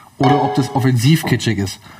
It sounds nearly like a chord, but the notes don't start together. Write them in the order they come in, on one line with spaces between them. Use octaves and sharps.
F#5 B5 G#4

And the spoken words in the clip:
oder ob das offensiv kitschig ist.